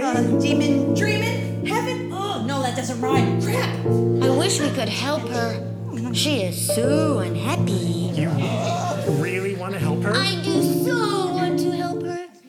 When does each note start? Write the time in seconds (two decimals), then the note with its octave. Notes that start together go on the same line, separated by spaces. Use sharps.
0.13 A2 F3 A#3 D4
0.32 C#4 E4
0.51 A#3 D4
0.69 C#4
0.88 A2 F3 C#4 E4
1.62 A2 E3 D4 F4
2.38 A2 E3
3.02 A4
3.11 A#2 F3 E4 G4
3.85 A#2 F3 F4 A4
4.23 G4 A#4
4.60 A2 F3
5.23 A#4
5.34 A2 F3 A4 C#5
6.09 A2 F3
6.69 D5
6.83 A2 F3 A4 C#5
7.58 A#2 F3
8.32 A#2 F3
8.91 D5
8.98 C#5
9.06 A#2 F3 G4 A#4
9.81 A#2 F3
10.47 E4
10.55 C#3 E3 D4 F4
11.30 C#3 E3 F4
11.39 E4
11.49 D4 F4
11.93 A4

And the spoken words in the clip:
Uh, demon, dreamin', heaven. Oh, no, that doesn't rhyme. Crap. I wish we could help her. She is so unhappy. You really want to help her? I do so want to help her.